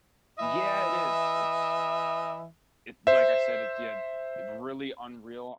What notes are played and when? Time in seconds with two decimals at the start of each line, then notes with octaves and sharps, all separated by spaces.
0.38 E3 D#5 E5
3.07 C5 E5